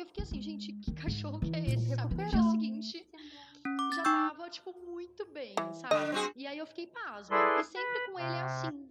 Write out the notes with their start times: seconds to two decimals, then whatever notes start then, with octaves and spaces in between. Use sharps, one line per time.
0.19 D#3
0.31 G#3
0.87 D#3
1.07 G#2
1.42 E3
1.67 A#2
2.11 E3
2.33 A3
3.65 C#4
3.79 D6
3.92 A6
4.04 D#4 G5 C#6 E6 G6
5.57 E3
5.91 D3 D#5
6.12 C4 F#4 G#4
7.30 E4 G#4 A4 B4 D5 C6
7.76 B4 B5
8.17 C3